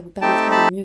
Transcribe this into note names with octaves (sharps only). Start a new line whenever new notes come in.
A3 C4 D#4 G4 G5 A5
A5 B5